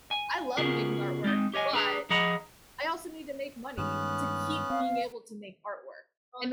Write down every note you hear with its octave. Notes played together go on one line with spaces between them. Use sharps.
G#5
C#3 B3 F4 F#4 G#4 A#4
G#3 C4 D#4
G4 C#5 D#5 G#5
D4 G#4 B4 A#5
F3 G#4 D#5 F#5 A#5 B5
G2 D#3 G#3 B3 C#4 F#6
C4 F5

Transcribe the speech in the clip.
I love making artwork, but I also need to make money to keep being able to make artwork um, in